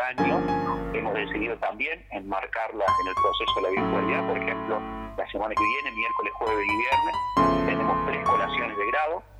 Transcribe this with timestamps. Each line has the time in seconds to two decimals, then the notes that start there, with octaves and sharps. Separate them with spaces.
0.18 G2 D3 F3 A#3 C#4 G#5
0.48 G#5
2.88 C6
3.17 C#6
3.48 C6
3.77 A2 F#3 A3 C#4
5.57 C6
6.47 B5
6.69 B5
6.92 A#5
7.14 B5
7.36 E2 C#3 F3 A3 C#4 C6
8.26 C#6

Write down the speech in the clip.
año hemos decidido también enmarcarlas en el proceso de la virtualidad, por ejemplo, la semana que viene, miércoles, jueves y viernes, tenemos tres colaciones de grado,